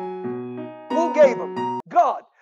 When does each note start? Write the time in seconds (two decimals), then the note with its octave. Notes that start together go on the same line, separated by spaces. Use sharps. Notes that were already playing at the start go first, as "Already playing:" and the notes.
Already playing: F#3 G#5
0.24 B2
0.57 D#4
0.90 B3 A#5
1.23 F#3
1.56 B2 A#5